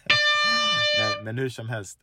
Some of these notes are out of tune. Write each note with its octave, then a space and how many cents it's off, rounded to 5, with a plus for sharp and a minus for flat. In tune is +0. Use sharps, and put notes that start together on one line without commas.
D5 +25